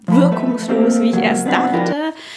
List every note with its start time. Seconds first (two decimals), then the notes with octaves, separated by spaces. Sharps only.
0.08 F3 B5
0.32 A3 B4 E5
0.68 A3 A#3 C4 G4
1.13 C#2 F#3 A#3
1.46 B3 C4 D4 B4
1.73 F3 D4 F4 G4 A#4 B4